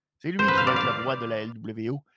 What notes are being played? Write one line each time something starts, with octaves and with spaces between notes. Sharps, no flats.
C5
B4
F5
D5
F5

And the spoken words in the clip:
C'est lui qui va être le roi de la LWO.